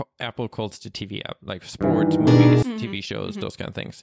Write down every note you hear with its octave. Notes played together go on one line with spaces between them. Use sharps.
G2 D#3 E3
B2 D4 G#4 A#4